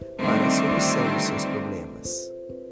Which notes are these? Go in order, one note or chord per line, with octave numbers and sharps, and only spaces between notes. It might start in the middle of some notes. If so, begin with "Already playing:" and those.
D3 D#3 G3 A3 C4 D4